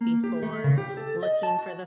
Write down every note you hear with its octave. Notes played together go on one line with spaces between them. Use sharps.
A#3
G4
A3
C#3
G4
A4
D#5
A5
F#4